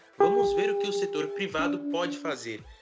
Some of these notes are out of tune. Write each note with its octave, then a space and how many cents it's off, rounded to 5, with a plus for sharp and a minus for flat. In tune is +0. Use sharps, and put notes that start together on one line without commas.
G4 +40
D4 -30